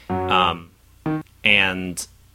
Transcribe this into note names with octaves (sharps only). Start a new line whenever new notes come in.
F#2 F#3
D#3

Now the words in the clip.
Um, and